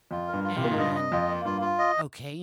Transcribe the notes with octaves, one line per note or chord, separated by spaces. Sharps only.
F2 F4
A#4
G2
F4
C3
A#2 F4
G#2
G2 D#5
D#5
F2 F4
A#3
G2 F4
F4
D#5